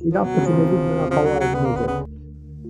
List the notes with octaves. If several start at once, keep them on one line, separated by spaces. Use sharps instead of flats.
F3
B2 F#3
C#3
F3
C3
C#3 F3
F#3
F#3
D3 B3
A#3
B3
C#3 B3